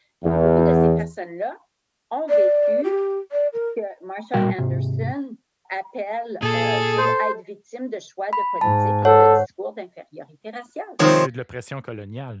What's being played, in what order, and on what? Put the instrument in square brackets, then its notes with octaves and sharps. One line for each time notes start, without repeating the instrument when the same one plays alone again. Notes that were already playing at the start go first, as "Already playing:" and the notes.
[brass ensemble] E2
[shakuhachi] D5
G4
D5
A#4
[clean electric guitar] B1 A#2 G3 F#4 A#4 G5
G#2 C3
[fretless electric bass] A#2 [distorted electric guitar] G#4 [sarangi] A4
[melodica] C5
[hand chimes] B5
[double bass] G#2 [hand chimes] A5
[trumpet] A4 [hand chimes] C#5 F#5
[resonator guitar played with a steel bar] C3 D#3 F3 [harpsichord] C5 C#5